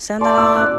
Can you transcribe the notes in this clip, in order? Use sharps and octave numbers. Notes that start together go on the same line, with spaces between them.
D5 A5 C6
C6 E6
D6 F#6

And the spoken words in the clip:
さよなら。